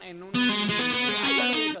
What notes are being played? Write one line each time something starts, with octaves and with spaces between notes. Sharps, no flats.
B3
G#3
G#3
B3
B3
G#3
C#4
B3
D#4